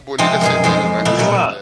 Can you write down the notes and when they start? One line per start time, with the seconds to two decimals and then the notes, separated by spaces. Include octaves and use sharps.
0.18 C3 F3 G#3 C4
0.41 F#2 B2 G#4
0.64 F2 G#3 C5
1.05 B2 A3 B3
1.19 A#2 F#3 B3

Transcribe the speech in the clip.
Bonilha, você veio, né?